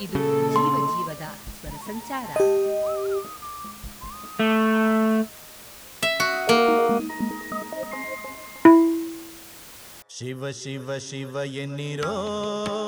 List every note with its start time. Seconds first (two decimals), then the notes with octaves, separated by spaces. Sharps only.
0.15 A#2 C#3 A4
0.56 C6
2.36 G4 D#5
4.39 A3
6.02 E5
6.20 F#4
6.49 A#3
8.65 E4